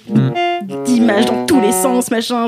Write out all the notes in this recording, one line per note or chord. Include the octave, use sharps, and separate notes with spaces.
A#2
F4
C#3
A2
B2
F#3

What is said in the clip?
Mm. D'images dans tous les sens, machin.